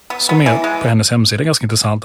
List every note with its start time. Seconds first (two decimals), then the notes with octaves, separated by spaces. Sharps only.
0.10 B3
0.29 B3
0.46 E3
0.64 G#3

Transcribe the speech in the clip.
som är på hennes hemsida ganska intressant.